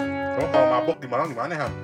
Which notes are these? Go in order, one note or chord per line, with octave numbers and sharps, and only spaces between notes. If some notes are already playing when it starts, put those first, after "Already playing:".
Already playing: C#4
D#4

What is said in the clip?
Lo kalau mabok di Malang di mana, Ham?